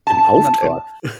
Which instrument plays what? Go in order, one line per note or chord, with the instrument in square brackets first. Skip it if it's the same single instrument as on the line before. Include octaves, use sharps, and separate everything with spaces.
[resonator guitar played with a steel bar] A5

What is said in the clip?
Im Auftrag?